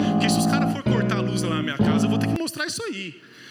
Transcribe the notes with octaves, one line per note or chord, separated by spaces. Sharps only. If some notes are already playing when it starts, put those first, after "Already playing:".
Already playing: A1 G#2 G#3 D4
B1 B2 G#3
A1 A2 G#3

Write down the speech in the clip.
Porque se os caras for cortar a luz lá na minha casa, eu vou ter que mostrar isso aí.